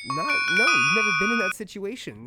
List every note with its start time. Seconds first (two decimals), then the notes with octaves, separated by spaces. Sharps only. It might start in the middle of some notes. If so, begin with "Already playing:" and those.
Already playing: C#7
0.10 C#6
0.28 F#6 D7
0.48 F#6
0.57 D7
0.67 D#6 D#7
0.87 D#6